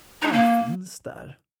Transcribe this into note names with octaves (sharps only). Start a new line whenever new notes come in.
D#4
D4
A#3